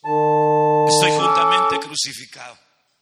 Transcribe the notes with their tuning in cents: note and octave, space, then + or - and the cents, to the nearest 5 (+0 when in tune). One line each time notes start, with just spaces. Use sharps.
D#3 -45 A5 +0
C#4 +0 A4 +0 D6 -25